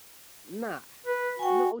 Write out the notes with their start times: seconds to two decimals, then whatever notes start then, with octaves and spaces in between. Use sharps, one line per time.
1.07 B4
1.39 F#4 G5 G#5